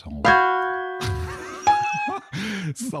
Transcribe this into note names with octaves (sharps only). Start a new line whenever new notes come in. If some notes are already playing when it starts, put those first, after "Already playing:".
F#4 F5 B5 G6 G#6
G#5